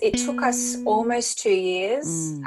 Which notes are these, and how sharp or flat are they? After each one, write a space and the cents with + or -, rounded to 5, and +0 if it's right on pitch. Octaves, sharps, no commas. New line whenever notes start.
B3 -15